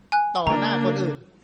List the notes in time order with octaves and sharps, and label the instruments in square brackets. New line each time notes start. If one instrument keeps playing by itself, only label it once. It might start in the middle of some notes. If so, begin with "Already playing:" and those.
[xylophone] G#5 F#6
[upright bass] C#3 [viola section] A#3 D4 [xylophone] A#5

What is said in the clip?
ต่อหน้าคนอื่น